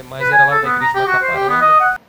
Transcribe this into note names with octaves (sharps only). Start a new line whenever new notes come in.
B4
G#5
A4
B3
A#5
G4
F#4
C5
G4
B3
D#5
F#5